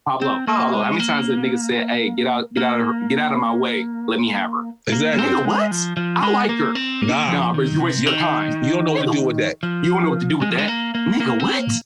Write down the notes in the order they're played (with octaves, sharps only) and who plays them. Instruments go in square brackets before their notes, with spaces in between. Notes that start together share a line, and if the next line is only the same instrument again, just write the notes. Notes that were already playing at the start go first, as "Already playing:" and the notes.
[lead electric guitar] C4
A#3
G#3
A#3
A#3
A#3
A#3
C4
G#3
F3
F3
G#3
A#3
C4
A#3
F3
D#3
C3
D#3
F3
G#3
F3
G#3
A#3
A#3
A#3
C4
A#3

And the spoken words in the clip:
Pablo, Pablo. Oh. How many times the nigga said, "Hey, get out, get out of, her, get out of my way. Let me have her." Exactly. Nigga, what? I like her. nah, Nah, but you wasting your time. you don't know what to do with that. You don't know what to do with that, nigga. What?